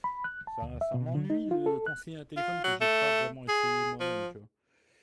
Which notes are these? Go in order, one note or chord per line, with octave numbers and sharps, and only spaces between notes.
B5
F#6
A5
D2
E5
B2
D3
D#4
F4
A4
F#6
F4
F#3
A3
G#4
F3